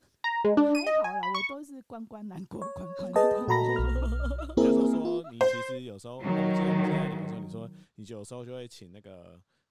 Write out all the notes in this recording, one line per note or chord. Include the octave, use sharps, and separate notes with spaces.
A#5
G#3
D4
D#7
D#5
G#5
B5
C#6
C#5
G#4 B4 D#5 G5 A5
A#2 F#4 A4 A#5 B5 A#6
B1 F6
A#3 C4 E4 G#4 A#4
F4
C5
D#3 F#3